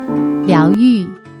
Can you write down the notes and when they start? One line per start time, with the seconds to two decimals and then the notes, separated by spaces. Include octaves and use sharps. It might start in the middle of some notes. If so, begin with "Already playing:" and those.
Already playing: C4
0.08 D3
0.50 D3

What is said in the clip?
疗愈、